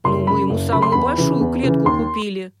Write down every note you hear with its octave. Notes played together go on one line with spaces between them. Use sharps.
F#1 C6
F#2 C#3 B5
F#1
F#2 C#3 B5
C6
E2 B5
C#3 E3
E2
C#3 E3
D#2 C6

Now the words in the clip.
Ну, мы ему самую большую клетку купили».